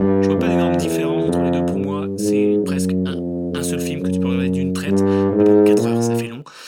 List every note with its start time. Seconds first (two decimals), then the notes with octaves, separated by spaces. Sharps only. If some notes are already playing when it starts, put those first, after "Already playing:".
Already playing: G2
0.38 F2
0.83 E2
1.27 F2
1.72 G2
2.18 G#2
2.63 F#2
3.08 F2
3.53 F2
3.98 F#2
4.87 G2
5.32 G#2
5.77 A#2